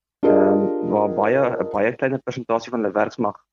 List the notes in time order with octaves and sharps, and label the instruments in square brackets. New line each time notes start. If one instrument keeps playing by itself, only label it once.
[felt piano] D4 F4 G4 G#4 A#4 D#5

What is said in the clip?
Ehm um, waar baie 'n baie kleiner persentasie van hulle werksmag